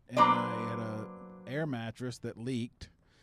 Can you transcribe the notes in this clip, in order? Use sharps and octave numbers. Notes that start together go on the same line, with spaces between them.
F#3 A#3 D4 B4 C5 D5